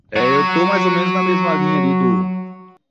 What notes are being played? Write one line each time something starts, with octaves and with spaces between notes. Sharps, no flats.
F#3 F#4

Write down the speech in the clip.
É, eu tô mais ou menos na mesma linha ali do,